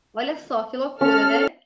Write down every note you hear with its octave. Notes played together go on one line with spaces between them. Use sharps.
C#4 A4 F6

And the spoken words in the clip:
Olha só que loucura, né?